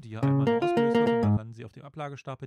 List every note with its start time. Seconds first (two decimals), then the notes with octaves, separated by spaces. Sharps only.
0.23 C#3
0.47 A#3
0.62 F4
0.77 A#3
0.95 A#3
1.07 A#3
1.23 G#2